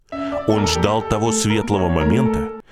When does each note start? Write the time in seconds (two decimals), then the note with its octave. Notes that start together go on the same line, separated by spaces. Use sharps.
0.12 C#4 E5
0.32 D5
0.50 A#3 A4
0.58 A#4
0.64 A4
0.75 G4
1.01 A4
1.26 A3 A4
1.50 A#4
1.64 A#3
1.75 C#5
1.89 C#5
2.01 A3 A#4
2.26 A4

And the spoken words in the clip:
Он ждал того светлого момента,